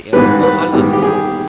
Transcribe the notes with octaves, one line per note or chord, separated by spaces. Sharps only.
G#2 D#3 G3 B4
B4
G#2 D#3 G3
G4
G#4